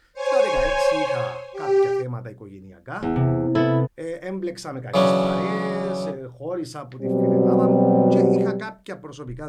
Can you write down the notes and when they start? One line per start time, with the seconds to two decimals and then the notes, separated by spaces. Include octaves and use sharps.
0.13 C5 C#5 G#5
1.52 G4
3.03 E2
3.16 C3
3.55 B3 E4 A4
4.94 C#3 E3 F#3 C#4 D4
7.02 B2 F#3 G3 C4 G4